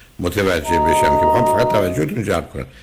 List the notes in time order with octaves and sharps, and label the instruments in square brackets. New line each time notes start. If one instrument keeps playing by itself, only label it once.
[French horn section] D2 F#4 D#5 [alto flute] A#5